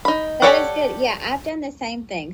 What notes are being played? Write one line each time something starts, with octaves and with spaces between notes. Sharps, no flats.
D#4 B5
G4 A4 C#5 D5 F#5